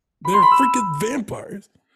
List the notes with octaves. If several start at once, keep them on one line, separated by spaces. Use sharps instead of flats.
B5
C6
B5
E6